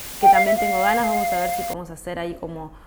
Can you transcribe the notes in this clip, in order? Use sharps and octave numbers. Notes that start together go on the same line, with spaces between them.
G5
F5
E5
F5